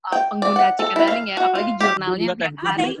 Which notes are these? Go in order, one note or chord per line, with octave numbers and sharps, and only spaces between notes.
G5
D5
F#5
A4
E4
F5
F#4
F4
G4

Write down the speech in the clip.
Uh, pengguna check and darling ya apalagi jurnalnya tiap hari.